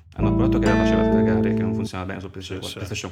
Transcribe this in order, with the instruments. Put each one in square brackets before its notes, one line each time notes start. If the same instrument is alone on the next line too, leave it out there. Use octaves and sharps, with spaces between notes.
[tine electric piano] A1 A2 G3 E4
[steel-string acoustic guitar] A3
[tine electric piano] A2 A3 G4